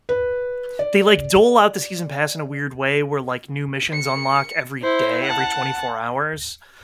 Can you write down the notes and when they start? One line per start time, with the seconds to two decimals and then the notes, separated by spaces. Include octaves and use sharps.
0.09 B4
0.79 D5
3.93 C#7
4.82 E4 C5
5.24 F#5 A5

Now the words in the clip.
they like dole out the season pass in a weird way where like new missions unlock every day, every 24 hours.